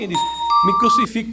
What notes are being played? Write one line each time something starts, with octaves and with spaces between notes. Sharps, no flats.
A#5
D6